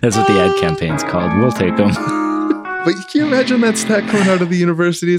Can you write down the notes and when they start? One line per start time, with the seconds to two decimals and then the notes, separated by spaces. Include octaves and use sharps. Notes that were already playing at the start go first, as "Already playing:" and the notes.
0.11 G4
0.89 D#3 C#4 D#4 E4 G#4
1.20 A3 D5 G#5
1.56 G#3 A3 C4 E4
1.96 G#3 D#4 F4 D5 F5
2.65 F#4
3.20 C3 A3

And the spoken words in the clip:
That's what the ad campaign's called. We'll take them. but can you imagine that stat coming out of the university?